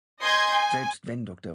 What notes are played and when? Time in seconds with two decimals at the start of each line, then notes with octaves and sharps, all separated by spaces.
0.21 D#5 G#5 C6 G6 G#6
0.53 G#5